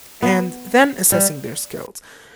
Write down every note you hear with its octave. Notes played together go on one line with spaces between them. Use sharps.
B3
G3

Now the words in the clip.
and then assessing their skills.